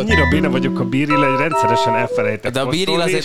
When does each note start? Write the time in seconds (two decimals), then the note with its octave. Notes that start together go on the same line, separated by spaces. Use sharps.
0.09 E2 B5 A6 B6
0.32 F#3 E4
1.10 C5 B5 E6
1.51 G4 E5 A#5 E6
2.08 B4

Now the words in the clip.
annyira béna vagyok a bíril, hogy rendszeresen elfelejtek De a Bíril posztolni, az egy és